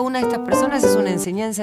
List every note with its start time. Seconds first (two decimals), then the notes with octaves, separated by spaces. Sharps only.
0.22 B3 A#4
0.52 D4 C5
0.83 G3 B4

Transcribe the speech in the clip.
una de estas personas es una enseñanza